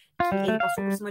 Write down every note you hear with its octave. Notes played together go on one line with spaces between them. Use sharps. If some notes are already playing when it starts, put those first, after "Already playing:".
F4
G3
A3
F5
G3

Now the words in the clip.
que ele passou por cima